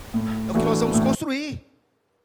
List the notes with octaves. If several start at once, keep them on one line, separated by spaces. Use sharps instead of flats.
A2
E3 A3 D4 F#4
A2